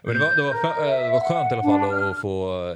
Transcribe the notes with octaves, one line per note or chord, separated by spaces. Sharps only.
G6
A#4
E5
F#5
D4
F6